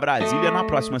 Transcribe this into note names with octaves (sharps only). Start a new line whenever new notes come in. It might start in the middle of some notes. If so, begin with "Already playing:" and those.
A3 D#5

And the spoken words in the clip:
Brasília na próxima